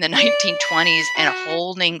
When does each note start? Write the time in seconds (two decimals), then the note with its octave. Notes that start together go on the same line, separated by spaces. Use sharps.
0.15 D5
0.61 B5
1.16 F#4